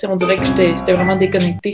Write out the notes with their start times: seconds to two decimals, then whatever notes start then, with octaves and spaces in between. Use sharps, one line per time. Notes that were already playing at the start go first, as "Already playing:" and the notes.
0.21 A4 D#6 D7
0.37 A#1 C3 G3 C#4
0.96 G2 D3 G5 B6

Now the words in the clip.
on dirait que j'étais vraiment déconnectée.